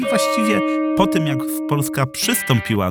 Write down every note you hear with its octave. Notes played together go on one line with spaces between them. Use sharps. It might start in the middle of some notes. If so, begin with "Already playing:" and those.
D#4 C#5 D6
G3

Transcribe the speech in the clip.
i właściwie po tym, jak Polska przystąpiła